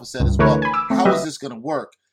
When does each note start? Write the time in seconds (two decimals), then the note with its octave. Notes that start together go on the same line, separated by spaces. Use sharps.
0.19 C#2 G2
0.39 D3 E3 A3 A#4 B4 C#5
0.62 G#5 B5
0.73 D6 E6
0.90 A3 C4
1.05 F#3 G4 B4 D#5 E5